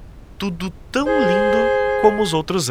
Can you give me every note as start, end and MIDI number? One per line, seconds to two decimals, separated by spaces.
1.07 2.43 68
1.07 2.20 72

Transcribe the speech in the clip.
Tudo tão lindo como os outros